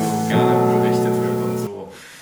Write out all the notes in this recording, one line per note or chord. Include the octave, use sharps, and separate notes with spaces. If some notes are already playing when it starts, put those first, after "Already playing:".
Already playing: A2 E3 A3 F#5
B2 F#3 A3